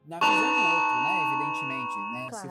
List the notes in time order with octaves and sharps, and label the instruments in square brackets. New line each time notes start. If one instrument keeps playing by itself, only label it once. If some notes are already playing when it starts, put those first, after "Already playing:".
[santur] D#4 B4 A5 [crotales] C#6 F7